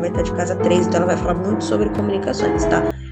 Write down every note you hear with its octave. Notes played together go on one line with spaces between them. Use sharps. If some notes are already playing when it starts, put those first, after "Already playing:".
Already playing: A1 G#2 F#3 G#4
B4
A1 G#2 F#3 A4
G#1 G#2 E3
G#1 G#2 E3 G#4
E4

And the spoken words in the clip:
vai estar tá de casa 3, então ela vai falar muito sobre comunicações, tá?